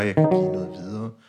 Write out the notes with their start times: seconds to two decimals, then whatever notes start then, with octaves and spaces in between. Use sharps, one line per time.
0.17 D#3
0.24 D#4
0.31 F#3